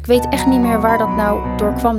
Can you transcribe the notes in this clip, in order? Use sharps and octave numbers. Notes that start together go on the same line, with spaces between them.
B2 A5
F#3
A#5
F#3
C#6
B2
B2 B5
F#3
F#3
B2
C3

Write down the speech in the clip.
ik weet echt niet meer waar dat nou door kwam